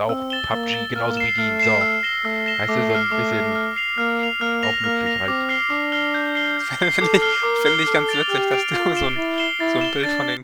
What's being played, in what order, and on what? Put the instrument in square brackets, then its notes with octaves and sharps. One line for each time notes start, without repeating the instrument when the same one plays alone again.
[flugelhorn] C4 [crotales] E6
[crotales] A6 E7 G7
[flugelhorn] A#3 [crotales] E6
[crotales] A6 E7 G7
[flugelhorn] A#3 [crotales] F6
[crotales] C7 E7
[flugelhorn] A3 [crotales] F6
[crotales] C7 E7
E6
A#6 E7 G7
[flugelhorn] A3 [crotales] E6
[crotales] A#6 E7 G7
[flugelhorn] A3 [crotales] D6
[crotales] F6 C7
[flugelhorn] A3 [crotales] D6
[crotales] F6 C7
F6
C7 F7
[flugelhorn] A#3 [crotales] F6
[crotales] C7 F7
[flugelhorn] A#3 [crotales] F6
[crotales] A#6 F7
[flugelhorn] A#3 [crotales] F6
[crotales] A#6 F7
[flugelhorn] C4 [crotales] D6
[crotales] F6 C7 G7
[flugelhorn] D4 [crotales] D6
[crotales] F6 C7 G7
G6
C7 G7
G6
C7 G7
[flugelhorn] A4 [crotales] D6
[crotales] F6 C7 G7
[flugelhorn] A#4 [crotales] D6
[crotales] F6 C7 G7
[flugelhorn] A4 [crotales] F6
[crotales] A6 D7 F7
[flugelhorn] G4 [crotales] F6
[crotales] A6 D7 F7
[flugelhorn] F4 [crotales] A6
[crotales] C7 E7 G7
[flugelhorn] E4 [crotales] A6
[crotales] C7 E7 G7
[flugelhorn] E4 [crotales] A6
[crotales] E7 G7
[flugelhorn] D4 [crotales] A6